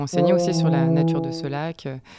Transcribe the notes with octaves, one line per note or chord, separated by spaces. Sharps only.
F3
E3